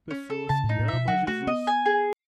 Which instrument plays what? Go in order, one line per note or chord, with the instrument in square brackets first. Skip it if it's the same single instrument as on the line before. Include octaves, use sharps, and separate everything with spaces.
[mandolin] C#4
A4
[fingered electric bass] C#3 [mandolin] A5
[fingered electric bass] A2
[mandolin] D#4
[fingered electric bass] A2
[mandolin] E5
[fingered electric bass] B2
[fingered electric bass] F#3 [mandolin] F#4
[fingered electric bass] A3 [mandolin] F#4
[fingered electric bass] B3 [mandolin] D#5
[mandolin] G#5
G#4